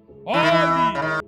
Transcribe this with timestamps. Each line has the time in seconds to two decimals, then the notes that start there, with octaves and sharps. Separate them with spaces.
0.34 E3
0.43 D#3
0.51 E3
0.95 C#3
1.02 D#3